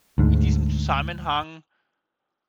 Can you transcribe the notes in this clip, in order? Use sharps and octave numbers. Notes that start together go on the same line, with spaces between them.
D2 G#2